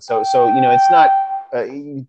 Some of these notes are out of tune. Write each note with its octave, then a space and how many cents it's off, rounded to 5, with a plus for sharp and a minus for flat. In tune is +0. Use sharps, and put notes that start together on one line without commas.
G5 -10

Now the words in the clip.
So so you know, it's not. Uh,